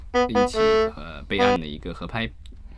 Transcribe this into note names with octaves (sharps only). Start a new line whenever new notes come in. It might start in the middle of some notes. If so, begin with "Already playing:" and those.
B3
B3
A3
B3